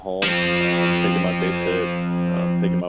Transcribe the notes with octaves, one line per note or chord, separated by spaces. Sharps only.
F3 C4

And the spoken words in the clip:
home, um, taking my base hits, um, taking my